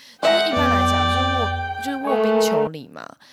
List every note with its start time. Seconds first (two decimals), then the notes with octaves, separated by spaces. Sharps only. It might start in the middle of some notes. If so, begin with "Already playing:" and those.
0.23 G#3 E5 F#5 G5 A#5
0.53 F2 B3 D5
2.05 G#3 A3 A#4 G#5 C#6